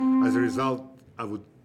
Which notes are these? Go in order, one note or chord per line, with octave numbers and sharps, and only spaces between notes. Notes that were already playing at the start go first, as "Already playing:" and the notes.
Already playing: C4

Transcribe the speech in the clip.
as a result, I would